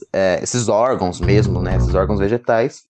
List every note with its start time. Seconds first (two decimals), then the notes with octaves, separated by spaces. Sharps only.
1.23 F2 B2
1.45 D#1
1.71 A#1
1.89 C#2 C#3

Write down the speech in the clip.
é, esses órgãos mesmo, né? Esses órgãos vegetais,